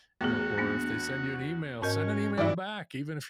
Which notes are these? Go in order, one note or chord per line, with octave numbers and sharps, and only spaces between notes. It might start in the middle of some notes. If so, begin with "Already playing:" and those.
E2 A3 B3 F#4 G#4
A#3 B3 D4
G#2 C#4 A#4 D#5
G2 E3 F#3 E4 D5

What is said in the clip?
you know, or if they send you an email, send an email back, even if